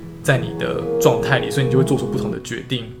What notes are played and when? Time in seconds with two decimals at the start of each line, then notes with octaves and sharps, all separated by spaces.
0.24 C#3
0.41 F#3
0.57 C#4
0.75 A#3
0.91 C#3
1.09 F#3
1.24 C#4
1.42 A#3
1.58 G#2
1.76 E3
1.91 G#2
2.08 G3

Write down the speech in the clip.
在你的状态里，所以你就会做出不同的决定。